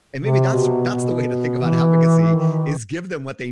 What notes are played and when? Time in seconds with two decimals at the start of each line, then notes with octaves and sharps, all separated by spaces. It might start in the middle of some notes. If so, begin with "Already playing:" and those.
0.18 C3
0.53 B2
0.90 B2
1.62 E3
2.35 D#3